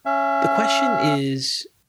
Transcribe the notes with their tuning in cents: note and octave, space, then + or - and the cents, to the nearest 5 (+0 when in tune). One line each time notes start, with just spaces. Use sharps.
C#4 +0 E5 +30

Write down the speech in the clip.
the question is